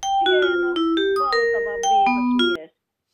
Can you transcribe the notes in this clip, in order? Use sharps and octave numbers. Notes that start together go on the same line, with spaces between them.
G5
F#4
F4
E4
G4
D#6
A#4
G5
B3
F4